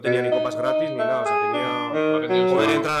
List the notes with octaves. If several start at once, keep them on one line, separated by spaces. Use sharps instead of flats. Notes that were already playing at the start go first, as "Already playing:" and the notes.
B2
D#4
D#4
A3
G#4
D4
D#3
F#3
A2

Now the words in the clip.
tenía ni copas gratis ni nada, o sea, tenía La gente no poder entrar